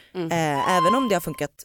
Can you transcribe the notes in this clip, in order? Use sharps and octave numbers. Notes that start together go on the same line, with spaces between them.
B5
C#6
C6